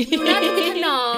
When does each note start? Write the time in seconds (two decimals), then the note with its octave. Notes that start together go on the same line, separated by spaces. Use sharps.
0.19 A#3 C5 D5 D#6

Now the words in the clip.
ดูหน้าทะนุถนอ